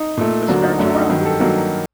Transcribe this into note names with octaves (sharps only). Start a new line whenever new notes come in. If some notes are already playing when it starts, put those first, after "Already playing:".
Already playing: D#4
A#2 A3
D2 D3 F#3 A#3 D4
D#4
F#2 F#3 A3 D4
D#4
G2 D#3 F#3
G4
A4
G2 D#3 F#3 A#3 A4